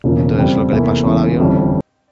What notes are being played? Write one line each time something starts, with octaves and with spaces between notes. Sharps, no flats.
E1 E2 C#3 F3 A#3
F2 C#3 G3 C4
F1 E2 E3 A#3 E4
E2 C#3 E3 G#3
G1 F2 E3 G3 C#4